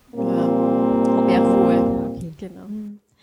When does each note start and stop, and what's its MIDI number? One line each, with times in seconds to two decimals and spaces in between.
0.16 2.19 46
0.16 2.19 55
0.16 2.19 58
0.16 2.19 60